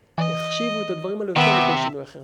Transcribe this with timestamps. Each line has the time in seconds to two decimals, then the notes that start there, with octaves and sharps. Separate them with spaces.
0.18 E3 D#5
1.36 C3 D#3 B3 E5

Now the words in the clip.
החשיבו את הדברים האלה יותר מכל שינוי אחר.